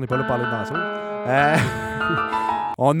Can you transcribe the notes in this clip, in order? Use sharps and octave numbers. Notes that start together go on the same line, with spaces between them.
A3 E6 F#6
E6 F#6
G#3 E6 F#6
A3 E6 F#6
D#6 F6
D6 E6
A5 B5
G#5 A#5